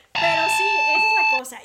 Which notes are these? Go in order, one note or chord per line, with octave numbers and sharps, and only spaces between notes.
A5 A#5